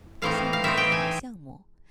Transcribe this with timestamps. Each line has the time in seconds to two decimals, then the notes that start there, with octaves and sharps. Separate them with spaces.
0.22 A2 E3 A3 C4 D#4 F5
0.53 F5
0.64 A2 E3 A3 C4 D#4 E5
0.77 G5
0.92 G#5